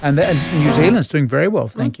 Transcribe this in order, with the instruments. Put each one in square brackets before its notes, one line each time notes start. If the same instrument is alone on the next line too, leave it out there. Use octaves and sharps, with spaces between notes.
[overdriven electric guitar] E2 C#5
[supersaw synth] C3 A#3